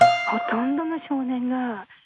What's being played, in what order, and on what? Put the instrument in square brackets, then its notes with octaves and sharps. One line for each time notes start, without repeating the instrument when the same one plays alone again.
[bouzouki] F5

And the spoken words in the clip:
ほとんどの少年が